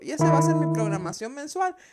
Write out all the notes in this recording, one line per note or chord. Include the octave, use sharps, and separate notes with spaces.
D#3 E4